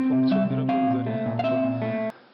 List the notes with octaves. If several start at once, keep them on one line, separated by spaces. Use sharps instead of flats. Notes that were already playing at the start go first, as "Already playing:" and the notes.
Already playing: C4
C3
G3 E5
C3
C4 F5
A#2
A3
A#2
F5
C4 E5
A#2
A3